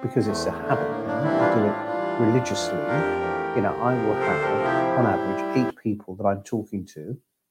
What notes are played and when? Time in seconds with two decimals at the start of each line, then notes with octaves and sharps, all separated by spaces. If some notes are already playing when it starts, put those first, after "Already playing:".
Already playing: C4
0.23 E2 A3
0.46 A3
0.57 D3 A3
0.68 A#3
0.89 A2 A#3
1.06 A#3 D4
1.22 E3 G3 C4 E4
1.39 D4 F4
1.56 A2
1.89 E3 G3
2.22 F2
2.55 E3 A3
2.88 F2 G4 A#4
3.21 E3 A3
3.54 D2
3.88 C3 F3
4.20 D2 A4 C5
4.42 G4 A#4
4.53 C3 F3
4.64 E4 G4
4.86 A2
5.19 G3
5.53 A2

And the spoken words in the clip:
because it's a habit now, I do it religiously. You know, I will have on average eight people that I'm talking to